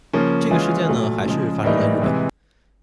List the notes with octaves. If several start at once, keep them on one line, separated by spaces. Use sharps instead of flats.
C#3 F3 A#3 C#4
E3 G#3 C#4 F4 G#4
A#2 F#3 A3
C#3 F3 G#3
A2 E3 G3 A#3 D#4
C3 E3 G#3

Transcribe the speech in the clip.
这个事件呢，还是发生在日本。